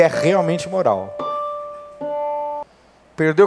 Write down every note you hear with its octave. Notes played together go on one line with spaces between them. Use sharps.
D5
D6
D4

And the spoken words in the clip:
é realmente moral perdeu